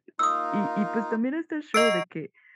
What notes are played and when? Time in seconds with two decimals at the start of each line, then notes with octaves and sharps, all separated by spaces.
0.19 A#3 D#4 F4 D#6 E6
1.74 F#4 D#5 A#5 E6 C7 D7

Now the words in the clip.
y, y pues también está el show de que